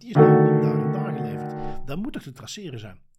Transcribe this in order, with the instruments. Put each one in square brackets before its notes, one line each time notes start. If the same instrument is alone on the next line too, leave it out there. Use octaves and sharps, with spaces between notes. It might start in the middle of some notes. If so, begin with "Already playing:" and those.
[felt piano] D3 D#3 A3 F#4 A4